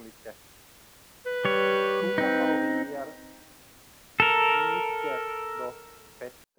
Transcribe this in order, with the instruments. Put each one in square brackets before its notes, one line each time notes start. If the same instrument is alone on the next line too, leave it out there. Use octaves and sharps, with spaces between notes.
[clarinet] B4
[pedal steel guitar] G3 C#5
C4 D#4
A4 A#4